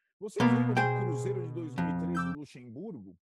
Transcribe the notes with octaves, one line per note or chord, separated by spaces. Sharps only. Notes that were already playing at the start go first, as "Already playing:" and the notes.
B2 A#3 B3
G#4 C5 G5
F2
D6 E6 G6